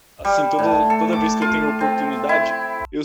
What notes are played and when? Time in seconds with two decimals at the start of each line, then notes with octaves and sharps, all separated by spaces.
0.25 G3
0.59 A2
0.90 A4
1.13 D6
1.42 F4
1.81 C4
2.29 E4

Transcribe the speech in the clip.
assim, toda, toda vez que eu tenho oportunidade, eu